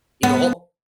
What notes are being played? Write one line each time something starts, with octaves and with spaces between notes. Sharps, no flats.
B3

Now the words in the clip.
Y luego,